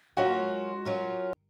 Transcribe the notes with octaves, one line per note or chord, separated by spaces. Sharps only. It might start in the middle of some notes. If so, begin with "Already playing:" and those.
F#3 C#4 F4 F#4 A#4
F#3 C#4 F4 A#4